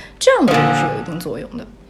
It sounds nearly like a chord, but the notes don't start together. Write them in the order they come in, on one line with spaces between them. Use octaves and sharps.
F3 D3 A#2